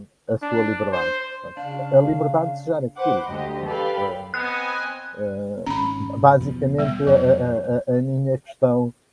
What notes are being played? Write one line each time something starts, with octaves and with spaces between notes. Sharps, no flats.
D4
C5
C#3 D4 F5
B4 C5 F#5 D6
D2 G4 D#5
G4 A4 B4 D5 F5 B5
B3 C4 D#5 G#5 F#6
G#1 G#2 C#4 A#5 B5
E2 B2 F3
G3 B3
F2 F#3